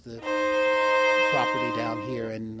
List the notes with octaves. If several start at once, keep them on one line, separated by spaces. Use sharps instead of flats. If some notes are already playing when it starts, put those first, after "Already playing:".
D#4 C5